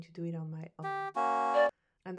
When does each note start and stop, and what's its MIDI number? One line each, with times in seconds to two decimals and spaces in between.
0.83 1.08 67
1.16 1.66 58
1.16 1.66 61
1.16 1.66 66
1.54 1.63 74